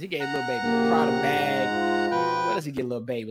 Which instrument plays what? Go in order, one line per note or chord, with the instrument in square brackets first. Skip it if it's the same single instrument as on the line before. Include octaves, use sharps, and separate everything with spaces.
[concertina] F#5 A#5
[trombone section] A#1 C#3 G4 [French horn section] A#3
[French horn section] G#2
[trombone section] F4
[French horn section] B2 F3 [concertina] B4 G5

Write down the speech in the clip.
He gave Lil Baby a Prada bag. What does he get Lil Baby?